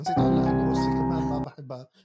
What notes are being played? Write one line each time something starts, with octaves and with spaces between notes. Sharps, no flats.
F#5
C2 C3 E3 G3 C4 G5
G#5
A#5